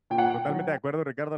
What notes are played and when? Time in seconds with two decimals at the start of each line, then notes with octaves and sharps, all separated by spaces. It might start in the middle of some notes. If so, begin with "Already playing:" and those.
0.10 A#2 G5
0.18 F#5
0.26 G5
0.49 F#3